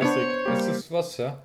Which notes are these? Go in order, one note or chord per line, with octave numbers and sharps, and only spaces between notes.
B3 D4 C5 C#5 C#7
G3 A#3 G4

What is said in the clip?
lustig. Ist das was, ja?